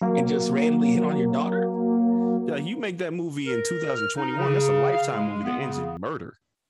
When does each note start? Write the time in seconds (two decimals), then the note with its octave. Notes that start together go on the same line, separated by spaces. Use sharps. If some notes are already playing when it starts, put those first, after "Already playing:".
0.01 F#3 A#3
3.46 A#4
3.94 F6
4.15 D#4
4.37 C#3
4.91 F5
5.14 G#3
5.43 B3
5.59 C#3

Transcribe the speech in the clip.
and just randomly hit on your daughter. Yeah, you make that movie in 2021. That's a lifetime movie that ends in murder.